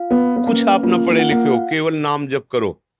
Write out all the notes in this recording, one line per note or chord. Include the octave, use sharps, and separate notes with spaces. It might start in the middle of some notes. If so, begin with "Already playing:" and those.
Already playing: F4 F5
B3 B4
B3
A#3 C#4
A#3 F4
A#3
F#5
A#3
F5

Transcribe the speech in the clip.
कुछ आप ना पढ़े लिखे हो, केवल नाम जप करो,